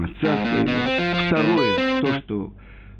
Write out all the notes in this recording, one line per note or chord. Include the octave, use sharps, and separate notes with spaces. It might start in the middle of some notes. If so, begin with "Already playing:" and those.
G#2
A#2
B2
C4
F3
F3
A2
B4
C4
C#3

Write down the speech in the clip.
отца своего. Второе, то, что